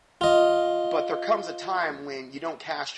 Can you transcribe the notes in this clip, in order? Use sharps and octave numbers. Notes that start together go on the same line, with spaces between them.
F4 D#5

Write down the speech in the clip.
But there comes a time when you don't cast